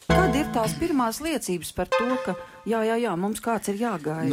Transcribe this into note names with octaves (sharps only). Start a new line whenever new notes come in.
C#2 E3 A3 F#5 C6 G#6
C5 A5 D#6